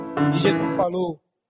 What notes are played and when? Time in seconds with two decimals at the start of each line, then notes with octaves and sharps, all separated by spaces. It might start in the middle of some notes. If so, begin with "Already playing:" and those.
Already playing: E3 A3 C#4 E4
0.16 F#2 D3
0.45 E3
0.58 E3 A3 C#4 E4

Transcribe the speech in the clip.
E Jesus falou: